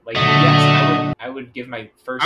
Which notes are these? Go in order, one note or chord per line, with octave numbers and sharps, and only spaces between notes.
A#2 D3 F#3 A3 D4 F#4 D#5